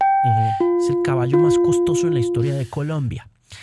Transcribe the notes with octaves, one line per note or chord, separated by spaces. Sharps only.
G5
F4
F4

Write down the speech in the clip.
Es el caballo más costoso en la historia de Colombia.